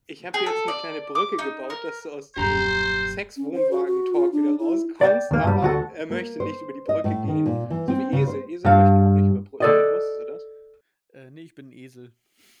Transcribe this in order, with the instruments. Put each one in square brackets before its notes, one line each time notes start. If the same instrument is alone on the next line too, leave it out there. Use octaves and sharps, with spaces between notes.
[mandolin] G#4
A4
D5
D6
D#4
A#4
[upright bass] D#1 F#2 [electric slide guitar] G4 A#5 [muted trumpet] C5
[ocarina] C#4
C5
F#4
F#4
F4
D4
E4
[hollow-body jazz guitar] D5 G5
D#2 A#3
G2 G3
D2 F#4 A4
[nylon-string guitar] A#3
C5
D#5
A2
D#3
A#2
E3
C4
C#3
C5
[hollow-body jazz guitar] G2 F5
A4 D5 D#5